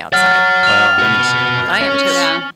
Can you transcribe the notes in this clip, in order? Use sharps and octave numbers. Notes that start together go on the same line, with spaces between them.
C#5 F#5 F6 A6
F6 F7
F#4 B4
C#4 C#5